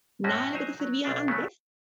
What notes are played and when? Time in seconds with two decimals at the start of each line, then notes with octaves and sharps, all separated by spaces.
0.24 F#2 A2 C4 C#4 F#4
0.54 F#3 D#4 C5 G#5 A#5
0.80 F#3
1.05 B1 D4
1.28 C#3 F#3 A3 B3 C#4